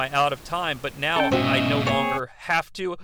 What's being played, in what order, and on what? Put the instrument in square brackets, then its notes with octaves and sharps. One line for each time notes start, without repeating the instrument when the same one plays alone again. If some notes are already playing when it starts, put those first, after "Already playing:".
[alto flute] C#4 [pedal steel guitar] A4 G5
[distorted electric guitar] G#2 B2 [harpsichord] C4 F#4 [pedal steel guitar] D#5 E5
[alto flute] A#3 [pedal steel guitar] C4 G#4 C#5 [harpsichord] D5 E5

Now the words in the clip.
I out of time, but now I no longer have to.